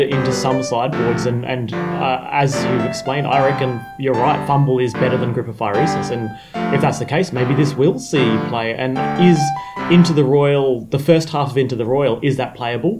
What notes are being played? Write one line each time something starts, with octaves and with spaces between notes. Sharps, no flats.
E2 B2 G3 C5
B4
D5
D2 C3 F3 A3
G2 D3 F3
E2 C3 F3 A3 D5
E5
F5
C2 C3 G3 G5
E2 D3 G3 A5
G2 D3 F3 A3
E2 D3 G3 G5
G2 F3 A3 F5
C2 B2 G3
G2 D3 F3 A3
D2 D3 A3 G5
G5
G5
B5
C2 C3 G3 B5